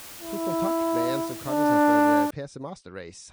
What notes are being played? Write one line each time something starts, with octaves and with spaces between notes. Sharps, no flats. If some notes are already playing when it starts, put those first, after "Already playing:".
E4
D4